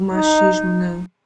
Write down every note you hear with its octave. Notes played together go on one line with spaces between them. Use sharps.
D#4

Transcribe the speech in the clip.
machismo na,